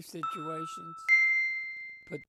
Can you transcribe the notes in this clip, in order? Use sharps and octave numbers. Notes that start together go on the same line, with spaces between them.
E6
C7